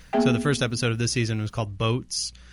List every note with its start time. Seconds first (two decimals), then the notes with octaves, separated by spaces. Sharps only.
0.13 A#3 B3 G#4 E5 G5